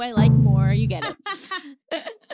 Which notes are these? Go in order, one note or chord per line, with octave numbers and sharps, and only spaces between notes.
D#1 C3 D#3 A3